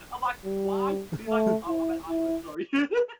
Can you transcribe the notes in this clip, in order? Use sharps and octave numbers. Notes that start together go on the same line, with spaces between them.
G3
A3
E4
E4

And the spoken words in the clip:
I'm like, why? And he's like, oh, I meant Ireland. Sorry.